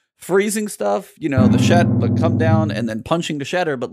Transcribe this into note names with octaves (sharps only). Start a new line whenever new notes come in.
G#2 B2 G#3 C4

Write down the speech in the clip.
freezing stuff, you know, the shat the come down and then punching to shatter, but